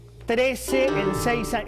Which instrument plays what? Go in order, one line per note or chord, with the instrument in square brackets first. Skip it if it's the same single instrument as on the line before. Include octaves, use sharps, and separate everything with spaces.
[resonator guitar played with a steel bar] D4 [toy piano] F#4 G4 G#5
[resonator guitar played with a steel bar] D3 D#3